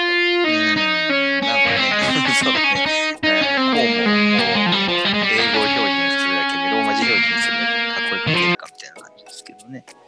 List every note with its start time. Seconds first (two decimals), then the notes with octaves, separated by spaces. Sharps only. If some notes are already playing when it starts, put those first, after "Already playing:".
Already playing: F4
0.45 D#4
0.77 D#4
1.10 C#4
1.43 C#4
1.65 A#3
1.77 C4
1.92 G#3
2.02 C#4
2.09 C4
2.25 C#4
2.42 C4
2.55 D#4
2.64 C#4
2.75 C#4
2.86 D#4
3.23 D#4
3.41 C#4
3.57 C4
3.73 A#3
4.06 G#3
4.38 A#3
4.55 G#3
4.66 F3
4.72 G3
4.88 F3
5.05 G3
5.13 G#3
5.22 G3
5.38 A#3
5.53 C#4
7.02 A#3
8.27 D#3
8.34 F3